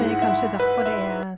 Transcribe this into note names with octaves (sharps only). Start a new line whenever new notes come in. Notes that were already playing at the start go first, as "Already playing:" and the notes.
Already playing: G#2 G#3 E4 F#5
E5
B4
E5